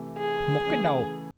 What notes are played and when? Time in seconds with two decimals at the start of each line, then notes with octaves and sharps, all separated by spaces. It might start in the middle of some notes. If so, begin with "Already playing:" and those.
Already playing: C3 E3 A3
0.18 G#4
0.65 C#3 E3 A3